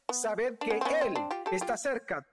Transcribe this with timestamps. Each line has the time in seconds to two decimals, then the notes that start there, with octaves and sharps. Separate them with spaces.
0.09 B3
0.61 D4
0.70 B3 C#4
0.81 C4
0.85 B3 C#4
1.01 C4
1.16 C4 D4
1.31 F4 G4
1.46 G4 A4
1.61 F4 G4